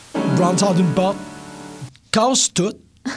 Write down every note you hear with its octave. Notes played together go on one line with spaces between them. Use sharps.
D3 F#3 G3 A3 C#4 D#4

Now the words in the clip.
Braun sort d'une porte, casse tout,